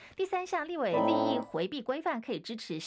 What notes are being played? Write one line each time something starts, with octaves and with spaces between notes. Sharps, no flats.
A2 C4 D#4 D5 B5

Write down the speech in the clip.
第三项立委利益回避规范，可以支持。